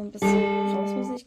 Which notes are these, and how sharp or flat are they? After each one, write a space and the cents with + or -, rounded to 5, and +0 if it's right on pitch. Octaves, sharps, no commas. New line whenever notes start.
G3 +35 A4 -20